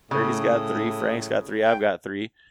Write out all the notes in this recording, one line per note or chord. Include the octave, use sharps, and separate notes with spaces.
A2 C#3 D#6
G5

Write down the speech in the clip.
Ernie's got three. Frank's got three. I've got three.